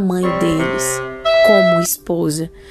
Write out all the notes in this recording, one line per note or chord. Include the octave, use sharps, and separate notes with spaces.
G3 C4 C#5
C3
E5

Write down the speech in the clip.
mãe deles como esposa,